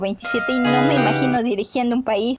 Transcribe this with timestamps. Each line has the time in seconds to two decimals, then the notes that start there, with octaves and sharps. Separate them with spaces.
0.24 D#5 F5
0.64 C#3 E3 D#4 G#4 B4 D#5
0.96 G4 F#5